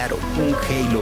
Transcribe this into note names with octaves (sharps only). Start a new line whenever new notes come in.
B3 E4
A4 C5 D5
C#5 C6 C#6 E6 G6
E3 F5
D6 G#6